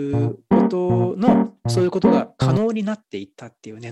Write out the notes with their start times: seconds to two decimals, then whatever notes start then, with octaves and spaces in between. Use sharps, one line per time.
0.13 A#2
0.51 G3 A#3 C#4
0.89 A#2
1.27 G3 A#3 C#4
1.65 A#2
2.04 G3 A#3 C#4
2.42 C3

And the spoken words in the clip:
ることのそういうことが可能になっていったっていうね。